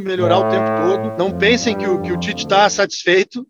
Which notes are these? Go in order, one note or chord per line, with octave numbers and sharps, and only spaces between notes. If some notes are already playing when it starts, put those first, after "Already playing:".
A2
F2 F3
G2 G3
F2 F3
D2 D3